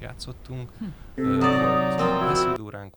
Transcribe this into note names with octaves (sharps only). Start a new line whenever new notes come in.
C3 A4
F#3 D#4 D5 D#6
F3 C4 A#4 G5
E4 F#4